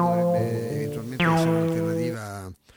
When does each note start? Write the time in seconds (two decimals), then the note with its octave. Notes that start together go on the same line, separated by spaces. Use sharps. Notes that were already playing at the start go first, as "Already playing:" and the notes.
Already playing: F3
0.38 A2
0.43 A#2
0.70 D3
1.20 F3
1.25 E3